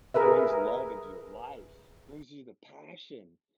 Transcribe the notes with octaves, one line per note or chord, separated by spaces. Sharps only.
G#4 A#4 B4 E5